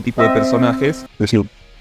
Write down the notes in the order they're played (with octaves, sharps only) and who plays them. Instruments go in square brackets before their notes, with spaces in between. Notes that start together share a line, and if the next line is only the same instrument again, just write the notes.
[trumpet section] C4 [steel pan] D#5 E5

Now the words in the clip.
tipo de personajes.